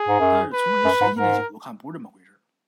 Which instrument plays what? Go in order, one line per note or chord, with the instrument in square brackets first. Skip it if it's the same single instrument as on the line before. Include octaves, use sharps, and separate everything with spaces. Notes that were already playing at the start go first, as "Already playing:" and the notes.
Already playing: [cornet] G#4
[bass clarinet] G#2
F#2
[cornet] B4
[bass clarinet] F#2
G#2
[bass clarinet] G#2 [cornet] A#4